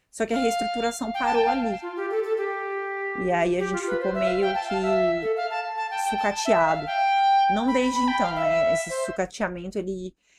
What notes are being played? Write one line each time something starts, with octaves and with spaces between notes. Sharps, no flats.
F5
G5
A5
G5
F5
F4
G4
A4
A4
G4
G4
F4
B4
C5
E5
F5
G5
A5
F5
E5
A4
F5
A5
A5
G5
G5
A5
E5
F5
G5
B5
B5
B5
G5
F5
E5
C5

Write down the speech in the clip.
Só que a reestruturação parou ali. E aí a gente ficou meio que sucateado. Não desde então, né? Esse sucateamento ele